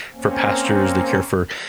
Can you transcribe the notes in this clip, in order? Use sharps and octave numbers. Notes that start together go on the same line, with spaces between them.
A#3 C4 C#4